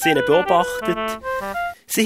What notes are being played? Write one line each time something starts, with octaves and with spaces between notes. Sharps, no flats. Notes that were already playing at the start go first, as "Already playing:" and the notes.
G5
B4
D4
G4
B4
A3
A3
C5
G3
F5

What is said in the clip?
Sie haben beobachtet. Sie